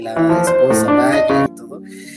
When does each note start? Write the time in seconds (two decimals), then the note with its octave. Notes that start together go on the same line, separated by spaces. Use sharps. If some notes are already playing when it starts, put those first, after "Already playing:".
0.16 E3
0.29 F3
0.47 C5
0.70 A2
0.88 D4
1.13 D#5
1.29 C#3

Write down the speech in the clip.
la esposa vaya y todo,